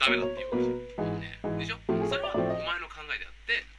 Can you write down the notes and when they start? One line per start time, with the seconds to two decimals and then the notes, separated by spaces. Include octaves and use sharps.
0.06 B2 F#3 A#3 C#5
0.22 C#5
0.37 C5
0.52 B2 F#3 A#3 B4
0.98 G#2 E3 G#3
1.44 G#2 E3 G#3
1.89 A2 F3 A3 C4 G4
2.01 G#4
2.11 C#5
2.24 D5
2.34 A2 F3 A3 C4 D5
2.50 D#5